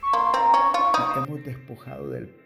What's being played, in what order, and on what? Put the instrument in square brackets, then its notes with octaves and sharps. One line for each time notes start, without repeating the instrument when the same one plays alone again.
[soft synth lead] C#6
[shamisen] A#3 [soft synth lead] C6
[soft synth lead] C6
[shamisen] C4 [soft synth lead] A#5
[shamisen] C#4 [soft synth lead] C#6
[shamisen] F4 [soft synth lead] C#6
[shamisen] D#4 [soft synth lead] D#6